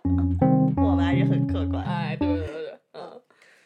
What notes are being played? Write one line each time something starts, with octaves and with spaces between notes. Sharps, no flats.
F2 C#4
C3 D#3 G3 C4
F2 C#4
C3 D#3 G3
F2
C3 D#3 G3
F2 D4